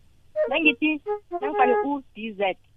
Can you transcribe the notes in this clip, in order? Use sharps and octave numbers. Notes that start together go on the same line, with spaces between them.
D#5
A#4
C#5
A#4
G#4
F4
G#4
G#4